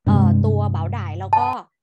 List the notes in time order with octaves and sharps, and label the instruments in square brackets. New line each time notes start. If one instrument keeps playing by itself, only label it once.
[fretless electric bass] G2 C3 G#3
[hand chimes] A5